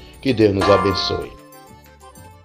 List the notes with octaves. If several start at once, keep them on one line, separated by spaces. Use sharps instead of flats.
F#3 G3 A#3 F4